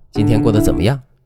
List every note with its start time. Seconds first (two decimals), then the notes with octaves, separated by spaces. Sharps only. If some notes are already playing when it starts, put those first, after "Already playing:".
0.15 D3
0.35 D3
0.55 E4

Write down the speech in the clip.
今天过得怎么样？